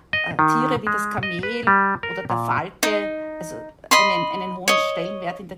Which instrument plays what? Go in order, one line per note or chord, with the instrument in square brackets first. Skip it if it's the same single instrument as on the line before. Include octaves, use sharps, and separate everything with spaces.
[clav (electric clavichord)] D#5
D#3
G#3
D#5
B4
G3
A#4
A#2
[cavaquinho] D#4
D#5 B5 C6
C#5 D#5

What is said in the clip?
äh, Tiere wie das Kamel oder der Falke also einen, einen hohen Stellenwert in der